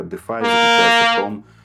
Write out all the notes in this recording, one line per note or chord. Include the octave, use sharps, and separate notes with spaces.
A#3